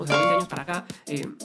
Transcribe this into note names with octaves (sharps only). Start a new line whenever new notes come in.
D5 F5 C#6